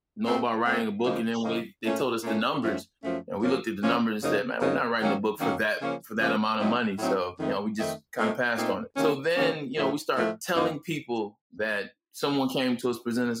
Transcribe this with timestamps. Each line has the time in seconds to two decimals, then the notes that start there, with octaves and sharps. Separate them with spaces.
0.25 A#2 A3 C4
0.65 A#2 A3 C4
1.04 C#3 F3 A#3 D#4
1.44 C#3 F3 A#3 D#4
1.84 A#2 A3 C#4
2.23 A#2 A3 C#4
2.63 F#2 F3 A3 C#4
3.03 F#2 F3 A3 C#4
3.42 F#2 F3 A#3 C#4
3.82 F#2 F3 A#3 C#4
4.21 F#2 C#3 F3 A#3 D#4
4.61 F#2 C#3 F3 A#3 D#4
5.01 D#3 F#3 A#3 C#4
5.40 D#3 F#3 A#3 C#4
5.80 C#3 F3 A#3 C#4
6.19 C#3 F3 A#3 C#4
6.59 A2 F#3 A3 C4 D#4
6.98 A2 F#3 A3 C4 D#4
7.38 F2 D#3 A3 C4 D#4
7.78 F2 D#3 A3 C4 D#4
8.17 A#2 A3 C4 D#4
8.57 A#2 A3 C4 D#4
8.96 C3 D#3 A#3 C#4
9.36 C3 D#3 A#3 C#4
9.76 A2 F3 A3
10.16 A2 F3 A3
10.55 F#2 D#3 A#3 D#4